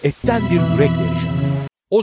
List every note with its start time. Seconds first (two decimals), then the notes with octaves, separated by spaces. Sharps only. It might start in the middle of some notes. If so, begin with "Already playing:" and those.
0.24 F2 B2 E5 B5
0.58 E3
1.25 C#3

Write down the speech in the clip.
etten bir yürek vereceğim. O